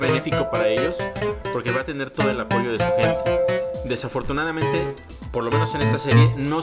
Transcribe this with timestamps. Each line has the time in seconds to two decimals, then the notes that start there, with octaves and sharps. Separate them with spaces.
0.03 E3
0.08 D#3
0.32 E3
0.54 F3
0.77 F#3
0.99 G3
1.16 G3
1.21 G#3
1.45 G3
1.68 F#3
2.20 G#3
2.51 G3
2.80 F3
3.03 E3
3.26 F3
3.48 F#3
4.61 C#3
5.52 A2
5.81 A2
6.11 A#2